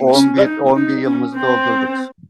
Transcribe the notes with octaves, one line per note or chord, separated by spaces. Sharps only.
C#4
D#4
D#4
C#4
C4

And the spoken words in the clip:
11, 11 yılımızı doldurduk.